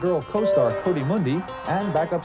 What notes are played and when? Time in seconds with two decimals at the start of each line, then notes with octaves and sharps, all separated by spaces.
0.05 C4
0.21 C4
0.37 G3
0.53 C4
0.70 D#4
0.85 G#3
1.01 D#4
1.17 D#4
1.33 C4
1.48 C4
1.65 D#4
1.80 G#3
1.96 G#3